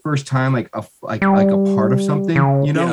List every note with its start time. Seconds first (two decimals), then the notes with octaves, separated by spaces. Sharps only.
1.22 G3
2.36 C#3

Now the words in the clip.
first time like a like like a part of something, you know, yeah.